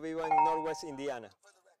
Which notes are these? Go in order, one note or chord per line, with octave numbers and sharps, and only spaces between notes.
A5
G5
A#5